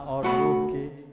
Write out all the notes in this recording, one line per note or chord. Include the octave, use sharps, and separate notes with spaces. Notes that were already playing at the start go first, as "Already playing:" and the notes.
A3 F#4 B5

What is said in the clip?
और लोभ के